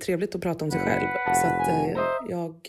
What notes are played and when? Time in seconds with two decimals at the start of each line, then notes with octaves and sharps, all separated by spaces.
0.71 F#1 B4 F#5
1.26 F1 F#4 A4 A5
1.59 G#5
1.95 C5 D#5 E5 A#5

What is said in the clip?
trevligt att prata om sig själv. Så att eh, jag